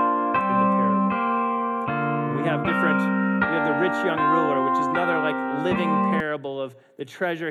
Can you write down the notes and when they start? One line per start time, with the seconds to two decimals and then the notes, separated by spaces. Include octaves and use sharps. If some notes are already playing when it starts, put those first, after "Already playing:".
Already playing: A#3 D4 F4 C5
0.34 G3 C4 G4 C5
1.10 A#3 G4 C5
1.88 D3 A#3 F4
2.65 G3 C4 A#4
3.42 A#3 D4 G4 A#4
4.18 C4 F4 C5
4.95 C4 G4 A#4
5.71 G3 A#3 G4 C5